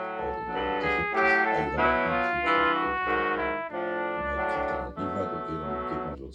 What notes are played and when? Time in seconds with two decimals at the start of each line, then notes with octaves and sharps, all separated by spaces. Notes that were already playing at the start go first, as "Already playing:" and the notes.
Already playing: A2 F#3
0.16 A4
0.49 G2 D3 F#3
0.80 G#4
1.12 A2 F#3 G4
1.44 A4
1.76 B2 F#3 E4
2.08 F4
2.40 G2 E3
2.73 F#4
3.04 G#2 D#3 F#3
3.37 E4
3.68 A2 F3 D4
4.33 A2 F#3
4.97 B2 F#3 A3
5.60 B2 F#3